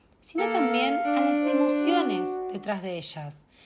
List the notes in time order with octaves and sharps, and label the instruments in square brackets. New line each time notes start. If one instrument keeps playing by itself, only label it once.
[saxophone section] A#3 A4 [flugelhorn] F5
[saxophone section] D4
[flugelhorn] C5
F#4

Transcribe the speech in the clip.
sino también a las emociones detrás de ellas.